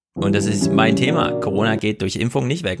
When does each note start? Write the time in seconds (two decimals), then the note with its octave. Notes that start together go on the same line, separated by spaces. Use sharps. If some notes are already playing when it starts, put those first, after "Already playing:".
0.16 G1 G2 E3
0.61 C#3 E3 G3 C#4 E4
1.06 A#2 A#3 D4 F#4
1.50 C#3 F#3 C#4 E4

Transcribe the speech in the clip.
Und das ist mein Thema. Corona geht durch Impfung nicht weg.